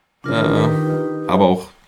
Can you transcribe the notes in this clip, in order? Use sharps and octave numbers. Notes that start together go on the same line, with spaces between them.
C#3 D4 F4 A#4 D#5
D#3
D#3
D#4 G4 B4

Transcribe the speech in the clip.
äh, aber auch